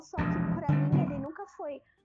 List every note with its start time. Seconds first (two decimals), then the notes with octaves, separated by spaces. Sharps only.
0.18 E1 A#1 D#2
0.68 D3 G3
0.92 C#3 F#3 B3 D4
1.06 E1